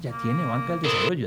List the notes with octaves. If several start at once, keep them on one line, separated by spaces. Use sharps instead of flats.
A#3
D3 C4 E4 A4 A#4 D#6